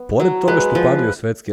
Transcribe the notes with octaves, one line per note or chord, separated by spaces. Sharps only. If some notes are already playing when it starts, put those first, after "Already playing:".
Already playing: B3
F#3
G#3 B4
F3